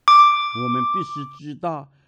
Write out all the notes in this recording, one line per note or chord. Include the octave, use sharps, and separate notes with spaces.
D6